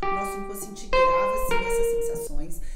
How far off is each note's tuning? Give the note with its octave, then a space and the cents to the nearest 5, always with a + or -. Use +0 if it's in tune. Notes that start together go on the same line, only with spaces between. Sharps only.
G4 -5
C5 -15
A#4 -5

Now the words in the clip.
O nosso inconsciente grava sim essas sensações,